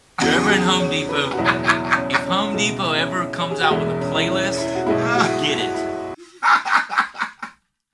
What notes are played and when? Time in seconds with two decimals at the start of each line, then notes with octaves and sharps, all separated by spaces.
0.21 E2 C#3 E3 B3 F#4
0.36 G#4
0.50 G#4
0.80 C#5
1.09 B4
1.33 F#4
1.37 F#1 E2 B2 F#3 B3 E4
1.67 E4
1.96 C#4
2.26 C#4
2.54 C#2 B2 G#3 B3 E4
2.83 E4
2.97 C#4
3.12 E4
3.41 C#5
3.51 G#4
3.61 F#4
3.70 E1 E2 E3 G#3 E4
4.00 C#4
4.15 E4
4.29 C#4
4.58 E4
4.75 F#4
4.86 B1 B2 G#3 B3 E4
5.16 F#4
5.25 E4
5.46 E4
5.56 E4
5.60 F#4
5.74 E4